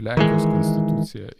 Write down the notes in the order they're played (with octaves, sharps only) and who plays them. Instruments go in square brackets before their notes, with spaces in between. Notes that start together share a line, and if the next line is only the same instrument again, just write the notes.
[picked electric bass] D#3 E3 G#3